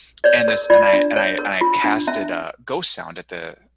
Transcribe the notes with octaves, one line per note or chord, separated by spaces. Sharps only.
C#5 D5
A#4
F4 D5
D4
C#5
A#4
F4
D4
C#4 E5